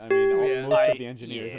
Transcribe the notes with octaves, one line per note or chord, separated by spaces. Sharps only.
G4
D#5